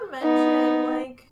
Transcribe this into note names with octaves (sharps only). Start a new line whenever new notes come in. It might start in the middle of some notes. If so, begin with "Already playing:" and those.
B3 D#4